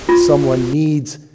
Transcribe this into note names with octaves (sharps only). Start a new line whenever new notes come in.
F4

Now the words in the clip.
someone needs